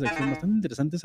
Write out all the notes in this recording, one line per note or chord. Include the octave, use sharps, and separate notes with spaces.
G#3
E3
D#3
A3
D#3